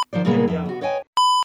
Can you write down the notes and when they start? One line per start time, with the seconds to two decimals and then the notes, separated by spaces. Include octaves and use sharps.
0.13 D#3 F3 C5 D5
0.25 A#2 C#3 G3 G#3 A#3 B3
0.48 F2 E5
0.65 B3 F#4
0.81 B4 C#5 D#5 G5 G#5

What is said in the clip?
Game yang